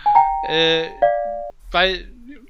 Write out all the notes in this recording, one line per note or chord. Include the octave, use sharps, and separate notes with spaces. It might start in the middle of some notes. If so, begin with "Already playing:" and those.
G#5
G5 A#5
D5 F5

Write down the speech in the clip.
Äh, weil,